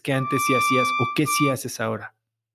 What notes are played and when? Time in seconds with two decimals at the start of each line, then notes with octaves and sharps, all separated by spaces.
0.14 D6
1.27 D6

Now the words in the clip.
que antes sí hacías o qué sí haces ahora?